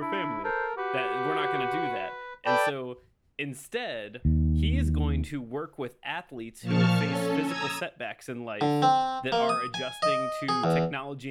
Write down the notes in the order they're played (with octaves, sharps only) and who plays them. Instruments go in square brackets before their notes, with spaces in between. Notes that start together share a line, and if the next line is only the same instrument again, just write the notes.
[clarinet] D4 [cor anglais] E4
[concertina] A4 [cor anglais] A#4 [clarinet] C5
[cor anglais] F#4 [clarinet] G4 [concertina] B4
[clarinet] A4 [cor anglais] B4 [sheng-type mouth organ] D5 G5 [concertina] A5 D6
[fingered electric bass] D#2
[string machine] A#2 F3 A5 C#6 F6
C#4 A4
A#5 D#6 E6 G#6
[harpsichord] D3
C4
A#3
D#6
G#5
D#5
G#4
E2